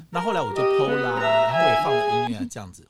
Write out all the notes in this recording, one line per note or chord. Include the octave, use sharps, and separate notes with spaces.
A#4
G4 D#5
B3
E5 A#5
E5 G#5
G#4 G#5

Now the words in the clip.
那后来我就 PO 啦，然后我也放了音乐啊，这样子。